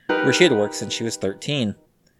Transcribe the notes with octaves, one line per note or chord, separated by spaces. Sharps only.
D#4 G4 A#4 B4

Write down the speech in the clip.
where she had worked since she was 13.